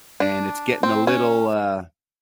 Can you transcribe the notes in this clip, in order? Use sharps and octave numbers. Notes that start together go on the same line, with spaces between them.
D4
C4
C#4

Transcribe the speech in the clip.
and it's getting a little uh,